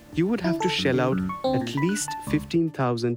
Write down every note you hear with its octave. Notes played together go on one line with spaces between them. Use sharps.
E4
A4
F#2
D3
F#2
C#6
C4
A#2
B5
F#6
A5
C#2